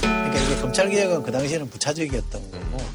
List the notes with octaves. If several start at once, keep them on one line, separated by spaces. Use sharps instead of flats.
F#3 A3